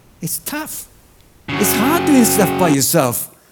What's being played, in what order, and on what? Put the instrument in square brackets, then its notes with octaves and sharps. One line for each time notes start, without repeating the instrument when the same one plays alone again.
[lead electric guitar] C#3 F#3